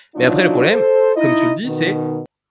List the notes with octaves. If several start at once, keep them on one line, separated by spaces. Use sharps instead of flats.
F3 F#3 D4 D#4 F4 F#4
A4 C5
D#4 E4 D#5
B2 D#3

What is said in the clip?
Mais après, le problème, comme tu le dis, c'est